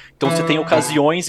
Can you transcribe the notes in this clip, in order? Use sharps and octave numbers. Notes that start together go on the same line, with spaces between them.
E3
B2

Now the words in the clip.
Então você tem ocasiões